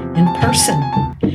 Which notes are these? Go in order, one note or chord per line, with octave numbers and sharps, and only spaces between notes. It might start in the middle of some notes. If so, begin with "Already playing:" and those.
Already playing: E2 C3 F3
G#5
A5
G#5
A5
G#5
A5
G#5
A5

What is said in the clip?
in person.